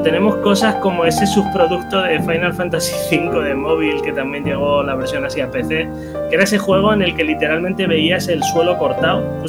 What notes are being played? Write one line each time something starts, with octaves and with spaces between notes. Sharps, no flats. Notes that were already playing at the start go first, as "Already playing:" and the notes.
Already playing: G1 G2 F3 D4
A#4
C5
A#4
C5
G5
G5
F5
D#2 D#3 F5
G5
G#5
G5
G5
G#1 G2 D3 F3
C5
D5
F4
G#4
D#2 D#3 G4
G#4
G#4
G#4
A#4
A#1 G#2 F3
C5
D#2 D#3
D5
D#2 D#3
F5
G1 G2 D3 F3
G5
F5
D#5
D5
G1 F2 D3 C5
D5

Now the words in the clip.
tenemos cosas como ese subproducto de Final Fantasy V de móvil, que también llegó la versión así a PC, que era ese juego en el que literalmente veías el suelo cortado. ¿Tú